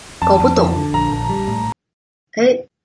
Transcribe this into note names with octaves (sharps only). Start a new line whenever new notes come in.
F2 A5
F2
F3
D3
A#1 A#5
A#1
G3
A2